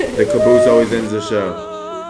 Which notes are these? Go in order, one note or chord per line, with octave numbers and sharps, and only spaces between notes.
B4
D5
D#5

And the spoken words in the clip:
the caboose always ends the show.